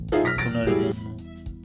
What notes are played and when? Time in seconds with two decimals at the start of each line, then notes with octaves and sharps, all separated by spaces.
0.12 F3 D#4 F4 G#4 E5
0.25 F6 A#6 B6
0.38 A6 A#6 D7
0.67 F#3 G3 E4 G#4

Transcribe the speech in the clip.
पुनर्जन्म,